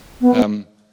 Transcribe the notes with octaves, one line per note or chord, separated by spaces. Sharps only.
B3